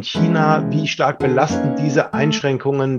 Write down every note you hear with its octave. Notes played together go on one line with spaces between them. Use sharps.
E3 F3 G#3 A#3 B3 C#4
D3 G#4 F#5
A#3 C#4 D#4 B4 C#5
A3